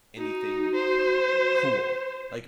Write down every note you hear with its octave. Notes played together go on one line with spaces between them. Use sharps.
D#4 F#4
C5